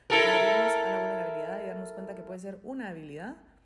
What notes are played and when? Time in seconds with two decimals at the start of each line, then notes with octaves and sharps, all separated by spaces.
0.10 E4 A4 A#4